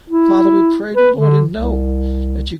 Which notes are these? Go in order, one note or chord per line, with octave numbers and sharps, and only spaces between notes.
E4
B4
D3
C2